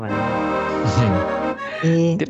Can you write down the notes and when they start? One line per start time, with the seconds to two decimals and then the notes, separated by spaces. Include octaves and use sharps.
0.07 D#2 D#3 G3 C4 D#4 C5
0.97 D#5
1.12 C#5
1.27 C#5
1.41 C5
1.57 C#5
1.72 D#5